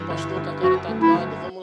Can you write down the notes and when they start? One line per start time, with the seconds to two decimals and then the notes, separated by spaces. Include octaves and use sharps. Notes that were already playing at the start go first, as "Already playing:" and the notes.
Already playing: G2 E3
0.10 G1
0.37 G1
0.62 F#2 F#4
0.88 A3
1.01 E4
1.15 G1